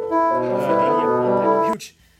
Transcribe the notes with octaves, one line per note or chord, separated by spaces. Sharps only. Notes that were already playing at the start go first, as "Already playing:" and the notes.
Already playing: A4 B4
E4
B2 C5
G3 C5
E4 B4
B3 A4
A4
B2 B4
G3 B4
E4 A4